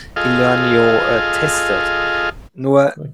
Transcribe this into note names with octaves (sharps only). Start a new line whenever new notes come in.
F4 G#4 A4 D#5 F5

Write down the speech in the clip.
eLearnio äh, testet. Nur